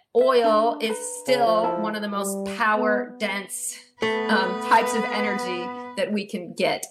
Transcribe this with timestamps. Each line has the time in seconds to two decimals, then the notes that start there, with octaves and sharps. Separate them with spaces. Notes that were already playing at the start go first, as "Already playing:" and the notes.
0.21 E5
0.44 D4 A#5
0.89 B4 A#5
1.27 C#3
1.46 F3
1.64 E4 A5
2.15 G3
2.76 B3
4.02 A3 B3 B4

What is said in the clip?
oil is still one of the most power dense um, types of energy that we can get.